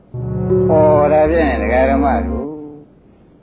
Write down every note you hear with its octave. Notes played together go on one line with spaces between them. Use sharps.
D2 G#2 B2 F#3
A#2 F#4
C#2 A#3 C4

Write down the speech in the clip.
ဩဒါဖြင့်ဒကာဓမ္မတို့